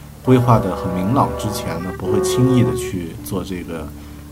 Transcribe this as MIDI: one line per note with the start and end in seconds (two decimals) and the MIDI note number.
0.24 1.77 47
0.24 1.77 52
0.24 1.77 55
1.79 1.95 67
2.04 2.71 45
2.04 2.71 53
2.04 2.88 66